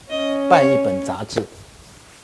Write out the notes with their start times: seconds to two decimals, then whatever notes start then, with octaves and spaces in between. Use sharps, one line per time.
0.10 C#4 D#5
0.53 C#5